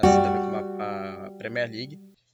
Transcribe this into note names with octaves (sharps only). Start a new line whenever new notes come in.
G3 F#4